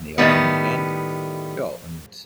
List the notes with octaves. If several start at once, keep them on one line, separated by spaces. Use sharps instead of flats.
A2 D#3 G3 B3